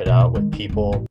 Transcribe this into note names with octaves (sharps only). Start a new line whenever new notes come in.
B2 B3
E2
D#3 G#3
D#4
F1 G#3
A1